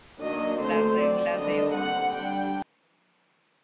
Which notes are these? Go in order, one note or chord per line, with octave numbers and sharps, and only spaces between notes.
D#3 F#3 A#3 D4 D#5
D3 A3 C4 C5
F#3 C4 D5
D3 G3 A#3 D4 D#5
D3 G3 C4 F#5
G3 D4 G5